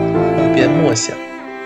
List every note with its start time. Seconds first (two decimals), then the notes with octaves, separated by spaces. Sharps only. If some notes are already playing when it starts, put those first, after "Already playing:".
Already playing: A1 E4 G4
0.14 A1 F4 A4
0.38 E3 E4
0.60 E3 D4